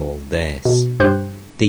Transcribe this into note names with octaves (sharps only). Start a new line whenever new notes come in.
B2
G2 G4 C5 F#6 G6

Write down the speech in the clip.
all this, the